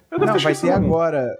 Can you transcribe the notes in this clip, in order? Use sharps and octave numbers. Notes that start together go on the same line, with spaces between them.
C#3 D#4 F4 F#5
D#6 G6 G#6 A#6 B6
G4 G5 D6
C4 D4 B4 C#5
C#2 A2 C3 E3 F#3 G3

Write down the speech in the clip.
Eu devo Não, ter vai ter algum. agora.